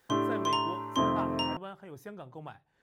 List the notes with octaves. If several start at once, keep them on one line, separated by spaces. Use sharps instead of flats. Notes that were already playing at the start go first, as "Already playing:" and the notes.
A2 A3 D4 G4 C6
C6
A#5
F2 C3 D#3 A3 C4 C6
A#5